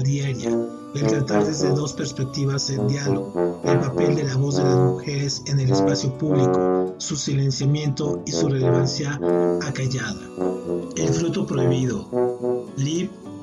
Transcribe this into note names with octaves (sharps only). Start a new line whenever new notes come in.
A#2
A2
G#2
F#2
G#2
G2
F2
F2
F2
F#2
G2
F#2
F2
E2
F2
F2
F#2
F2
E2
F2
B2
B2